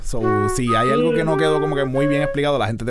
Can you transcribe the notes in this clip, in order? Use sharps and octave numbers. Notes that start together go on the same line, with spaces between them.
F#4
D#6
B4
G4
C#5